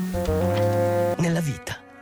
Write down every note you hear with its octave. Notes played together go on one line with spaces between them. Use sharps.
F2 F3
F2 D#3
F#2 F3
G2
G#2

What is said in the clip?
Nella vita